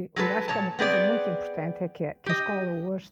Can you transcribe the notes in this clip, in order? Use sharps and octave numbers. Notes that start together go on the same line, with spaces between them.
F#3 G#3 A4 B4
A#2 C#5 A5
B3 C4 G#4 D5
G4 D#5